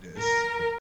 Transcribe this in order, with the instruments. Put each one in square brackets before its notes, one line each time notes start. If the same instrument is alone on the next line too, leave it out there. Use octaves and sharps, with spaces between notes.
[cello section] A#4